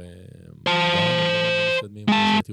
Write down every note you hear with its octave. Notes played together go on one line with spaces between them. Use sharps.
C5 A5
G#3 A5